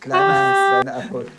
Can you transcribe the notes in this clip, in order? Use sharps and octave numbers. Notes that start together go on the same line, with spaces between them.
F#4
G4